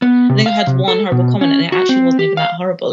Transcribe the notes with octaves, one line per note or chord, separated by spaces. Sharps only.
B3
C3
F5
C3
A4
B2
C#4
F#4
C4
G4
F5